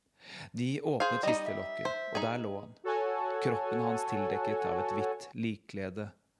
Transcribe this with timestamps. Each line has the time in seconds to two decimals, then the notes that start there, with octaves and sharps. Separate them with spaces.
1.00 G#4 C5 F5
1.23 G3 D#4 D#5
1.46 E5
1.85 C5
2.15 D#4 G#4
2.84 F#4 A4 C#5 F#5 G#5